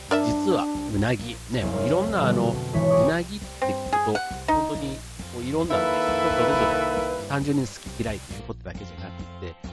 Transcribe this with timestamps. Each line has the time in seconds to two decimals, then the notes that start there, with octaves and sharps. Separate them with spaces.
0.11 D4 A#4 D5 E5
1.62 F#1 C2 C5 F5
1.74 F6 C7
2.19 F1 B2 D3 G3
2.36 F#4
2.73 G#1 E3 C#5 B6
2.90 G#4 A#4 D5 C#6 D#6
3.62 C4
3.93 G#4
4.15 F#5
4.48 D#4
5.70 D#3 A#3 E4 A4 B4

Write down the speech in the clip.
実はうなぎ、ね、もういろんなあの、うなぎって聞くと、本当にもういろんなね、人それぞれ単純に好き嫌いということだけじゃなくて、